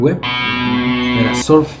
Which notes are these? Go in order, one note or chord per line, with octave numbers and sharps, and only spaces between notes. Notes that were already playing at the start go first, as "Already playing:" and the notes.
B2